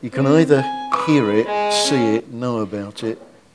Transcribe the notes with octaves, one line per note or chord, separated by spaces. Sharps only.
C4
G#5
B4
G#3
C#4